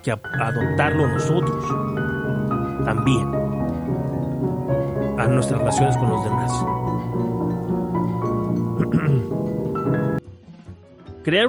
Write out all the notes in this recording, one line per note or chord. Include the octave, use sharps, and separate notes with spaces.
F#6
F#1 G#6
F#2 D#3 A#6
A#6
F#1 G#6
D#6
F#2 D#3 E6
D#2 C#6
C#6
C#3 G#3 D#6
D#2 F#6
C#3 G#3
C#2 D#6
C#3 G#3
D#6
C#2 C#6
C#3 G#3 D#5
E2
C#3 F#3
E2
C#3 F#3
C#2 C#5
C#3 G#3 C#5
C#2 C#5
D#5
C#3 G#3
D#5
G#5
B1 F#5
A#5
B2 F#3
B5
B1 B5
C#6
B2 F#3
B5
A#1
A#2 F#3
A#1
A#2 F#3
A#1 B5
A#2 G#3 C#6
A#1
A#2 G#3
D#2
C#3 E3 G#3
D#2
E6
C#3 E3 G#3
G#6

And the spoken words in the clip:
que adoptarlo nosotros también a nuestras relaciones con los demás. Crear